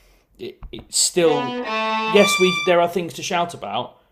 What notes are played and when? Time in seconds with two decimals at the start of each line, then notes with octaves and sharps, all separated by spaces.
1.27 B3
1.66 A3
2.19 D6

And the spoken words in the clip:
it, it's still yes, we there are things to shout about,